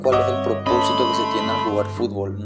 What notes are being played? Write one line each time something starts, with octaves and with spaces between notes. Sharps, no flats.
C#5 D#5 E5 F#5 D6
A3 C#4 D#5 A5 B5 C6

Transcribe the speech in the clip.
cuál es el propósito que se tiene al jugar fútbol,